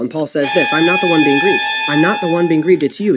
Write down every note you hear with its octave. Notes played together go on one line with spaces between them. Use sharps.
G#5 A5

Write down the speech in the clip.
And Paul says this I'm not the one being grieved. I'm not the one being grieved. It's you.